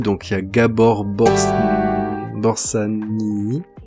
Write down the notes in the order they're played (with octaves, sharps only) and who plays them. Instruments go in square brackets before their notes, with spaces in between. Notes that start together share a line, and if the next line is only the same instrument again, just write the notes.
[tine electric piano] G#1 G3 [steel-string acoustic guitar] A3 E4 B4 [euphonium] F#4 [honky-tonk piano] G4